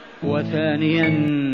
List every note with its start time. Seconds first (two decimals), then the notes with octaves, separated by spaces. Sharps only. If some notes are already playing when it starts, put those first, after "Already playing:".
0.22 A2 E3
1.03 A2 E3 C#7